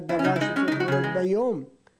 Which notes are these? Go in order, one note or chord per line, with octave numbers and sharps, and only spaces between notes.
E2 E4
C#4
C#3 D#4
E4
G#3 D#4
G#3 C#4
D#4
C#3
F#4
C#3 G#4
G#3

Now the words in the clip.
דבר שצריך להיות ביום,